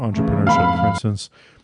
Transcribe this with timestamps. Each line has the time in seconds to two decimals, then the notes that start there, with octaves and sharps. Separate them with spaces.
0.11 C#3 E3 A3
0.47 F2 G#2 F5 B5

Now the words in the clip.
entrepreneurship. For instance,